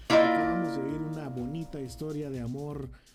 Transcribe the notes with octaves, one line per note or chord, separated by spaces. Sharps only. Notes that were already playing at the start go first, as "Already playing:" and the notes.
A#3 E4 F4 D5 D#5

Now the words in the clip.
Acabamos de oír una bonita historia de amor